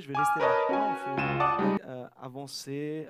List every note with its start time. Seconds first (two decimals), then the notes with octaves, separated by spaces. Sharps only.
0.15 G#5 D6 F6
0.40 A#4 B4 C#5 D#5 A5
0.69 C#4 F#4 G#5
1.17 C#2 F4 D#7 E7
1.40 D5 F#5 A5 D6 D#6
1.59 G3 G#3 D#4